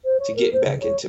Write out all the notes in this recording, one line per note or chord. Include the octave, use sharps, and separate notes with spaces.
C5
C#5
A#4
C5
C#3
C#5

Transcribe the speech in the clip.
to getting back into